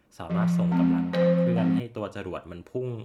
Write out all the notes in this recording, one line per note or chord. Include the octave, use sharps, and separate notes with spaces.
F3
G#3 C4
F3 C5
G#3 C4